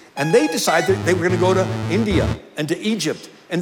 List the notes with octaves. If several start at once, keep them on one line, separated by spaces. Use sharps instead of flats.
G#5
F#5 B6
G#2
A2
D#2 A2